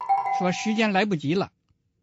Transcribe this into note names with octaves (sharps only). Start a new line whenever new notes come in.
B5
G5
B5
F#5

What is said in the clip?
说时间来不及了，